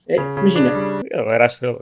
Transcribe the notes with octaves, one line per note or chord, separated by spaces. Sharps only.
C#3
C#3
D4
G3